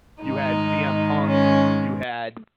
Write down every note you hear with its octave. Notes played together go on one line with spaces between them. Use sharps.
G#2 D#3 G#3 D#4
C#4